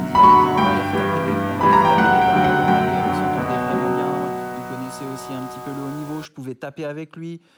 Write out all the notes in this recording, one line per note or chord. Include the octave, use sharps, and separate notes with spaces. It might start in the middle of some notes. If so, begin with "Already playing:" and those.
Already playing: F#2 D3 F#3
B5
D3 F#3 C#6
G2 G5
E3 G3
G2
E3 G3 B5
A#5
G5
F#2 F#5
G5
D3 F#3 G5
F#5
F#2 G5
D3 F#3
B2
F#3